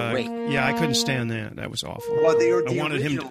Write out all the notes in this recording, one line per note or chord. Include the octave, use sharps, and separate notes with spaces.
A#3
A#4